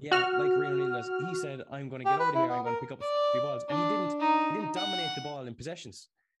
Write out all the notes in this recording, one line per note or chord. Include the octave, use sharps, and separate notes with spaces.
F#4 F6
G4
B4
E4
B3
A#4
D5
D4
D#4
F#5